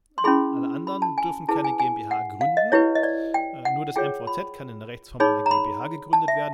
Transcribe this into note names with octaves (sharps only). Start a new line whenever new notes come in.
C6
C#4 E4 G#4 B5
B5
A5
G#5
E4 G#4 B4 A5
G#5
G#5
F#5
F5
D#5
E4 G4 B4 C#5
D#5
D5
G5
F#5
F4 G#4 C#5 G5
B5
D#4 G#4 C#5 B5
A#5
B5
A5
E5